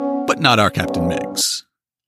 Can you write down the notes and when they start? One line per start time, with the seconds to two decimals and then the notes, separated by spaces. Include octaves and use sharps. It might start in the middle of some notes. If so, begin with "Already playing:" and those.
Already playing: B3 C#4
0.78 G2 D#3 B3 C#4